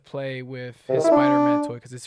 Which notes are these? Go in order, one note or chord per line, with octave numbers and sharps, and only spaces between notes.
C3
D#3
E4
D4